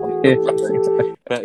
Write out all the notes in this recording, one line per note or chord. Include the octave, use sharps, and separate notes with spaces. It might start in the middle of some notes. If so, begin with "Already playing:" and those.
Already playing: A2 E3 F#4 G#4
G4 A4
G4 A4